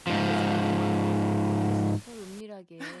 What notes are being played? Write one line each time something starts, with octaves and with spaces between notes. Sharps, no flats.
G#2 F3